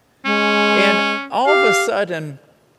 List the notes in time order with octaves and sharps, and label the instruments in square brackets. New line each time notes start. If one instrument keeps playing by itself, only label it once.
[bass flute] G#3 [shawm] C#4
[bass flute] G4 [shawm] F5